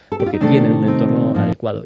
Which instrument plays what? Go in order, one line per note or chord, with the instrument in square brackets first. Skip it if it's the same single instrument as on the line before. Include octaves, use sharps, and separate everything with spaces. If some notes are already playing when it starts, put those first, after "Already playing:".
[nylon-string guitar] A4
G4
F4
D#4
C3 D#3 A3 D4
C4 D#4
A2 F3 A#3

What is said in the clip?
porque tienen un entorno adecuado.